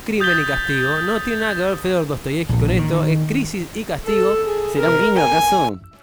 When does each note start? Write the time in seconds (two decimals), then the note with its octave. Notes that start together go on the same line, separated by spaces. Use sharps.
0.20 D#6 G6 A6 B6 G7
2.49 A#1
2.79 D#3
4.04 A4
4.47 G#4
4.79 A#4
5.16 G#5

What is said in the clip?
Crimen y Castigo, no tiene nada que ver Fedor Dostoyevsky con esto, es Crisis y Castigo. ¿Será un Eh, guiño acaso?